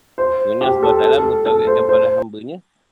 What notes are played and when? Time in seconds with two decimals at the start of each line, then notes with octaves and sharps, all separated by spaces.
0.18 C5
0.61 G4
0.83 A4
1.03 A4
1.18 A4
1.46 A4
1.67 C5
1.89 C5